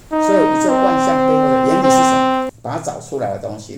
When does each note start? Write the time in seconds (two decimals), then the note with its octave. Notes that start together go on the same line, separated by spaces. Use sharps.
0.12 D#4
0.69 C4
1.83 C4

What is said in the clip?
所有宇宙万象背后的原理是什么？把它找出来的东西。